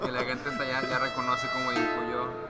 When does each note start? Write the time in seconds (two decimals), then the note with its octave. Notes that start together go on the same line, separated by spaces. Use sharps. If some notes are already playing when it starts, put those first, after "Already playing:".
0.46 E5
1.76 D#4 F4 A4